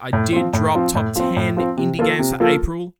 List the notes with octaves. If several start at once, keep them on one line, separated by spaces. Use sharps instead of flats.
A2
F3 C4
A2
F3 C4
A2
F3 C4
A2
F3 C4
C3
F3 A#3 F4 A4
C3
F3 A#3 F4 A4